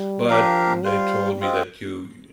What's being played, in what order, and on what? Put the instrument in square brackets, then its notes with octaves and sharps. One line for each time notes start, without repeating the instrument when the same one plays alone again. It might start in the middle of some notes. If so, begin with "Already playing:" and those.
Already playing: [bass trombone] G3
[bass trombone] F3 [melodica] D4 G4 A#4 F5
[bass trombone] G3 [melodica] F4 C5 F5
[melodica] G#3 C4 F4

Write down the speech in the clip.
But they told me that you,